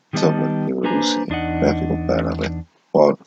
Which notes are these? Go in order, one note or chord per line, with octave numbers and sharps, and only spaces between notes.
D#3 G3 B3 G#4 D#5 A5
A#3 D4 B4 C5 G#5 A#5
E2 D4 D#4 D#5 F#5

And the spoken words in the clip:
software que produce gráficos para la red. Power,